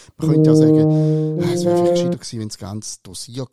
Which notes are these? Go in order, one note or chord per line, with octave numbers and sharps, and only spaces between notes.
D#3
F3
F3